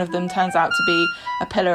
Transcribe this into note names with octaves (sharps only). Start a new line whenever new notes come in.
E4
F#5
G5
F6
B5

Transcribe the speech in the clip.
of them turns out to be a pillar